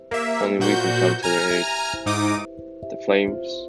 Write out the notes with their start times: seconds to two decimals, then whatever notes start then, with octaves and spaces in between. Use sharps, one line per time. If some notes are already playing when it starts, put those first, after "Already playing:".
0.11 A#3 E5
0.60 A#2 F#4 G6
1.22 G#5 A#5 F6
2.06 G#2 D#4 D6 D#6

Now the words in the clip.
only we can come to their aid. The flames